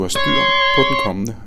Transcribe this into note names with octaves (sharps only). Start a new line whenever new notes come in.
C#5 C6